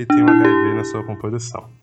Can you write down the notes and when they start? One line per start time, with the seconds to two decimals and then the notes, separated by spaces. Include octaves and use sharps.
0.10 D4
0.28 E4
0.45 G4